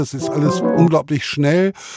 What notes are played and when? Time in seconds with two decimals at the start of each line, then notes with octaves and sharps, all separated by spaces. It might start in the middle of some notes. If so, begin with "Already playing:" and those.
0.19 E3 E4 G4
0.45 F3 F#3 C5
0.61 A#3 C#4 D#4 B4 C#5
0.74 C#3 E3 G3 D#4 G#4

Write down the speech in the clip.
Es ist alles unglaublich schnell